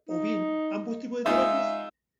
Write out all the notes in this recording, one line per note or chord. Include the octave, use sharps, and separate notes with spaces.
D#4
G#3 D#4 F4 E5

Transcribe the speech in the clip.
o bien ambos tipos de terapias?